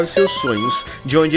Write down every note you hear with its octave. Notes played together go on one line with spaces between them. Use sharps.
C#5
B5
C6
F6
C#6